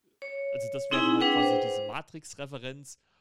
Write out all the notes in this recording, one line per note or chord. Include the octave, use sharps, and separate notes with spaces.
C#5
C4 D#4 E4 G#4 G#5
D4 G#4 B4 F#5 G5
C5